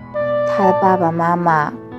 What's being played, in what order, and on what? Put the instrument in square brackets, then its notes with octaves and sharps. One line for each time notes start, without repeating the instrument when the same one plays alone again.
[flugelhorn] D5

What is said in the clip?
他的爸爸妈妈